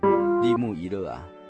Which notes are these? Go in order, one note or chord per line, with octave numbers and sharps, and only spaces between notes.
G3 F4